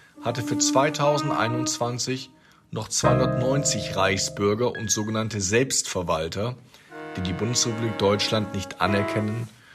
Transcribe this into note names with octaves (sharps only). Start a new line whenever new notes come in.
D4
D#4
C2 D#3 C5 D#5 E5 G#6
G#6
D#3 F4 F#5
C#4
G#3 E4 F#4